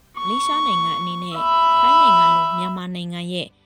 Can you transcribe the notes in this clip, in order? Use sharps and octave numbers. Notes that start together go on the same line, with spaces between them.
C#6
E5 B5